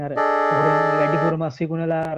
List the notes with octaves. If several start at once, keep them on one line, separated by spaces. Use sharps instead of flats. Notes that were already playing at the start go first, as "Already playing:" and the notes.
D4 G#4 A4 D5 D#5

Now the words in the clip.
අර හොරම වැඩිපුර මස්විකුණලා